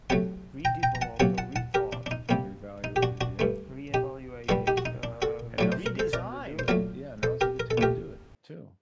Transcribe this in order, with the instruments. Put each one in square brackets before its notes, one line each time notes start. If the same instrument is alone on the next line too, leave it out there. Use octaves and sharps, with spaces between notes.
[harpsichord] C3 F#3 A3 F#5 A5
G5 A#5
G5 A#5
A#5
F#5 A5
C3 F#3 A#3 F#5 A5
F#5 A5
F#5 A5
G4 A#4
D4
D4
D#4
C3 G3 A#3
D#4
G4
D4 F#4
D4 F#4
G2 D3 A3
D#4 G4
G2 D3 G3 F#4 A4
D#4 G4
F#4
D#4
D4
F#4 A4
A2 F#3 A3 D5
C5
A#4
A4 C5
A#4 D5
C5
A#2 F#3 A3 A#4 D5
A4 C5
G4 A#4
A#4
A4
A#2 A3 G4 A#4